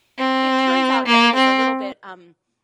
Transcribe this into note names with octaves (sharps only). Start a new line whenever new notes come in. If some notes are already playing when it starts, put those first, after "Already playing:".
C4
A#3
C4